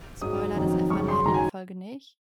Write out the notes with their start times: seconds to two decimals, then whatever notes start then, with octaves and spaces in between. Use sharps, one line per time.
0.22 G#2 F#3 D#6
0.56 F2 D#3 F#3
0.90 F#2 C#3 F#3 C#6
1.08 C6
1.25 D#3 F#3 A#5
1.34 G#5